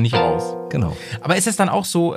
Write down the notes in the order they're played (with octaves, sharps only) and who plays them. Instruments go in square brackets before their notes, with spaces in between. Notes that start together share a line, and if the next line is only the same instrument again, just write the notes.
[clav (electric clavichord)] F3 B3 A#4 F5 A5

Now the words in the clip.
nicht raus. Genau. Aber ist es dann auch so